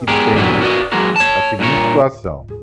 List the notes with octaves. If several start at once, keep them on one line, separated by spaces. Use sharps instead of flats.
E2 G#3 G4 G#4 A#4
A#2 D3 E3 F#3 G3 B3
F#4 A#4 B4 D5 D#5
E3 F#3 G#3 A#3 F#4 A#4
C#5 A5
G2 A#2 D4 A#4 C#5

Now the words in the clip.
que tem a seguinte situação.